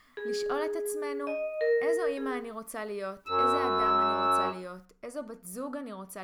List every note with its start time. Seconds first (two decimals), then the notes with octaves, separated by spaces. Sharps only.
0.17 G#4
1.27 D#5
1.61 A#4
2.17 G#4
3.26 F#2 E6